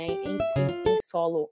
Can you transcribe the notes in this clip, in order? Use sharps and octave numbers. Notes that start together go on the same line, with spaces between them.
G4
D4
E5
C#3
F4
A4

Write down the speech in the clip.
em, em, em, solo